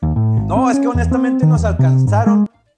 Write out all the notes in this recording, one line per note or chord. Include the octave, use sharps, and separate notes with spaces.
D#2
A2
G#1
C4
C#4
E2
C4
D#3
E2
C3
G#2
G#3